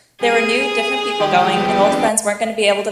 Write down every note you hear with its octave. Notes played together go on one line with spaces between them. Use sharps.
G3 B3 G#4
D#3 G3 G4
F3 G#3
F3 G#3
G3 B3
G3 B3
D4
G#3 C4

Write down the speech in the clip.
There were new, different people going, and old friends weren't going to be able to